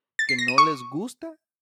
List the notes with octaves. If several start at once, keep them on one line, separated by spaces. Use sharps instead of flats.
A6
C7
A#6
D#7
C#6